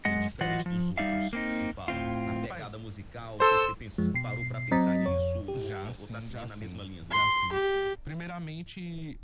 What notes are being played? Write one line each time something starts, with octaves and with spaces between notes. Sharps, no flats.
F#2 G#3 D#5 F#5
E3 F#3 F4 D#5 F#5
F3
G3 D#4 D5 E5 F5
A#3 C4 D#4
A2 C4 F4
A4 C5 C6 E6
F#2 F3 G#3
B2 C7
F#3 C4 D#5 A#5 A6 B6
F2 C#5
G4
C6
G4